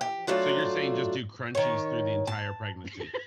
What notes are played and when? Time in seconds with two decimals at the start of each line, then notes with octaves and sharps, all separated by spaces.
0.01 G4
0.27 F#3 A3 D4 F4
1.55 D#3 C#5
2.27 A5